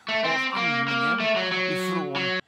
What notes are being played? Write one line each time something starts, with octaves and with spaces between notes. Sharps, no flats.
A3
C4
A#3
A#3
A3
F#3
F#3
F#3